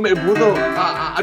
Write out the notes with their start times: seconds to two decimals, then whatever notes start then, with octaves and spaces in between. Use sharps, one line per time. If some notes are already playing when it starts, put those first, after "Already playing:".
0.15 G2 C4 E4
0.35 D#3 D#4 F#4
0.55 F#2 E4 G4
0.76 E3
0.96 E2